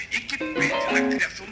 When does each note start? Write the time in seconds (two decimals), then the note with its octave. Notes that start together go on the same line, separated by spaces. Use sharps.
0.40 D#4 C5
0.56 D3 C#4 F4 B4
0.70 C#5 D5 E5 A5 A#5 C6
0.88 A#3 C4 G#4 C#5 F5 F#5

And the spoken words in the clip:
e que pense na criação